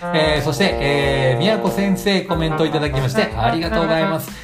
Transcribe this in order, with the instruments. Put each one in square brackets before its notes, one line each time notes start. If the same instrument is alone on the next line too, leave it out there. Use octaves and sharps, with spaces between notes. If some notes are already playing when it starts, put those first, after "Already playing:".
Already playing: [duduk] F3
[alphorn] D3
A#2
[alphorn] G2 [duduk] G3
[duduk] D#3
[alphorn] A2
[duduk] D3
[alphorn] G2
[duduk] C3
[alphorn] A2 [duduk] A3
[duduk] A#3
[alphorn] A2
[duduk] A3
G3
A3
G3